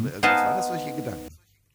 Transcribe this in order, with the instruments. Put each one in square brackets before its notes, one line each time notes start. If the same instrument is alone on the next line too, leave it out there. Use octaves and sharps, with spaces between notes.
[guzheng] B3 D#4 C5 F5 G#5 A5